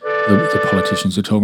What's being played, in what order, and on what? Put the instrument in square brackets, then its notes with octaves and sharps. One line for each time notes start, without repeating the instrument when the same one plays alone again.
[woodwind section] A4 B4 D5